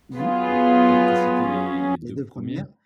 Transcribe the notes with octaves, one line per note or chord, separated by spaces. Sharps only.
F#3 B3 F4 G#4
F#3 C#4 G#4